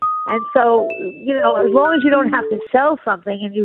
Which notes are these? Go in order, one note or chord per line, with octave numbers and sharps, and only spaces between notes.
D#6
D6
E5
E7
D5
G4
F#6
D4
A4